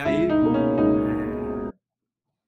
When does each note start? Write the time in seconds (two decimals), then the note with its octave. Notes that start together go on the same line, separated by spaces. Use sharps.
0.05 C#2 E4
0.30 D#4
0.42 B2 A#3
0.54 C#4
0.78 C#2 D#4